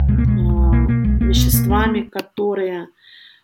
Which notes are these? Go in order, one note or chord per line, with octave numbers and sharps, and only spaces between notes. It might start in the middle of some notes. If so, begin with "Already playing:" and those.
Already playing: C#2
B2 G#3
A#3
B2 G#3
B1
B1
B2 A#3
B2 A#3
B1 G#3
B1 A#3
B2 B3
B2 A#3
C#2 B3
A#3